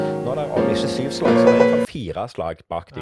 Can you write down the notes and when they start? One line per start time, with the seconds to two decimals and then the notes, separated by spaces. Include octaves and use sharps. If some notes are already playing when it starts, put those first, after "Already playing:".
Already playing: G#2 D#3 F#3 C#4
0.56 G#2 F3 A#3 C#4
1.25 A#2 F3 A#3 B4
1.35 C#5
1.47 B4
1.60 B4